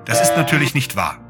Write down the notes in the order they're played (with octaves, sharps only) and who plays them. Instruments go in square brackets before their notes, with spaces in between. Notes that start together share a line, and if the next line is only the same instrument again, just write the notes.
[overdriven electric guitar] E3 [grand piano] D5 F5
[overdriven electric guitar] F3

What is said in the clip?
Das ist natürlich nicht wahr.